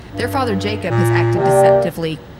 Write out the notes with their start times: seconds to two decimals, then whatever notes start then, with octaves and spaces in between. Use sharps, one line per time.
0.13 G2
0.89 A#2
1.36 C3 A#3 D5 G5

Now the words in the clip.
Their father Jacob has acted deceptively